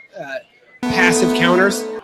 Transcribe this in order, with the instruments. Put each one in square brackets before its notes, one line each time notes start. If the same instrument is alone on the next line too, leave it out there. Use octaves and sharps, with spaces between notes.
[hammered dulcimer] D3 A3 [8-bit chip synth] B3
[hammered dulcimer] D#4 A4 C5